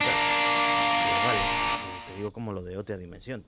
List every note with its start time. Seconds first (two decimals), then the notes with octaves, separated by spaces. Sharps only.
0.01 A#3 D4